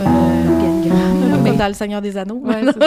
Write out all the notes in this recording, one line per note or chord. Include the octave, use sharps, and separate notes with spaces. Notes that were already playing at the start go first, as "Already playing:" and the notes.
E2
E4
F#3
C#3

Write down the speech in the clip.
un euh, organigramme. un là, peu mais- comme dans Le Seigneur des Anneaux, Ouais, ça.